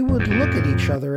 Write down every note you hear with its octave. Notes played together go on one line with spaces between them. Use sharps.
F2 A2
E2
A2
F2
A3
A2
F3